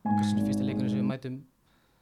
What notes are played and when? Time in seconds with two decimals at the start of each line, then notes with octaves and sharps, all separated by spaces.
0.05 G#2 G#5
0.37 G#1
0.69 G#3